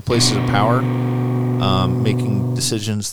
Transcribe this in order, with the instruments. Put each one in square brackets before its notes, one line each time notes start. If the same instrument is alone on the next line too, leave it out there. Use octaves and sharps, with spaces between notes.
[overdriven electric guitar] B2 D3